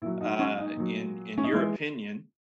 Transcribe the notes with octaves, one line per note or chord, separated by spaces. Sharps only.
A#2 F#3 E4
D#4
C#4
D#4
A#2 F#3
C#4
D#4
E3 G#3 E4